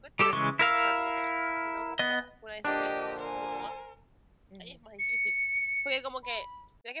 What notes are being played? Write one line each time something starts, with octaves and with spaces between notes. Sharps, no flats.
G3 G4 A4 D6
C#3 E3 G#3 C#6
E4 A#4 F5 E6
B3 D#5
A#2 D3 F3 D4 G4 D#5 G5
A#4 C5 G#5
C#7
B5